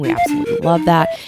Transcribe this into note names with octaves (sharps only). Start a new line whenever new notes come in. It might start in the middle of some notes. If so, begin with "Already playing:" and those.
E4
F5
D4
A#4
C5
D#4
E5